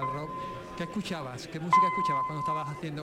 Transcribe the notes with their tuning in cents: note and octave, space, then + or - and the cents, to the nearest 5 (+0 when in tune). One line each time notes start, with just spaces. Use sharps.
C6 -30
C6 -35